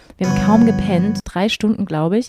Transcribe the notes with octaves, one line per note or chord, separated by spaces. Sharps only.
G2 D3 F3 B3 C#4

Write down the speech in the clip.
Wir haben kaum gepennt, drei Stunden, glaube ich.